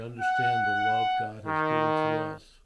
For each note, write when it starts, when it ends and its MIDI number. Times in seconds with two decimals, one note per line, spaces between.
0.21 1.27 78
1.46 2.34 51